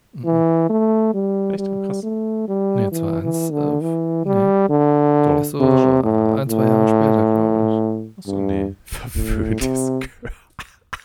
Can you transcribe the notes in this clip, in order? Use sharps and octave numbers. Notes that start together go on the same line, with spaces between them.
E3
A3
G3
G3
A3
G3
E3
E3
D3
E3
G3
D3
C3
A2
A2
G2
A2
C3